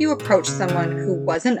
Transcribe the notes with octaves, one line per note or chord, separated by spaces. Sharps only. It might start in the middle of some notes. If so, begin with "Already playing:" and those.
Already playing: G#2
A#2
B2
C#3
C#3 E3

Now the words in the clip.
you approach someone who wasn't